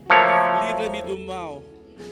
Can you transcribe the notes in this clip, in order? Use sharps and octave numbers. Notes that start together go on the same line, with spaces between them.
F3 A3 A#3 C#5